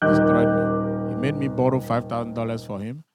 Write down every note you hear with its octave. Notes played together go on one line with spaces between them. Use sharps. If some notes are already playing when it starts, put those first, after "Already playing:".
D#1 D#3 D#5 D6 F#6 G6